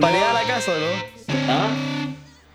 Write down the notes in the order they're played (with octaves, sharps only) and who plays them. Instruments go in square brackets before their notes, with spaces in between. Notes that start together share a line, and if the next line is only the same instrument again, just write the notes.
[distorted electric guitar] C5 A#5
[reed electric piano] D3 C4 [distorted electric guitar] D4 C#5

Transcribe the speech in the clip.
pareada la casa, ¿no? Ah,